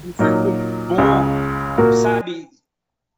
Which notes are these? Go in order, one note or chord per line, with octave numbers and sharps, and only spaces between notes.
A#2 F#3 D#4 A#4
C#2 C#3 G#3 C#4
A#2 A#3 F#4 A#4